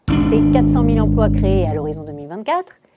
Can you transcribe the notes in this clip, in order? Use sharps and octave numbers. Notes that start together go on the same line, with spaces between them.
G#1 C#4 D4